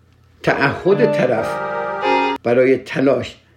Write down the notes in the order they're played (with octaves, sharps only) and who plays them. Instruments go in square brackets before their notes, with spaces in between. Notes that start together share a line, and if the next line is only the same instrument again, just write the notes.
[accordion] B2 E4 [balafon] G#4 A#4 F5
[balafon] D3 G#3 D5 [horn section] D4
[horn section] F3 G3 G#4 [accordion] G4 A#4
[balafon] C#4 F#4 C5 [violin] G#4 [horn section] G5 A5 A#5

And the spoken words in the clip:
تعهد طرف برای تلاش